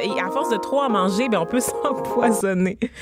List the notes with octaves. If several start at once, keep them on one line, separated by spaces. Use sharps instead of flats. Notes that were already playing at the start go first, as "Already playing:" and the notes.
Already playing: A#3
C4
D#4
F4
G#4
C5
G#4
C5
C#5
C5
A#4
C4
A#3
G#3
F3